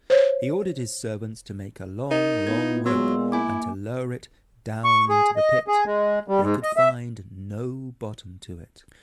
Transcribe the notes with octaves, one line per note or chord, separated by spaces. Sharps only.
C5 C#5
D#4 A#4 D#5
B3 E4 F4 G#6
A#2 F#3 G#3 B3 C6 E6
A#3 E4 G#5 D6
C#6
G#4
D#5
G#4
G#3
G3
G#2
D#5
E5